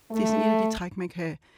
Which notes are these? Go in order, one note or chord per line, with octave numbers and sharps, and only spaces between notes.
A3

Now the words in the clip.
Det er sådan et af de træk, man kan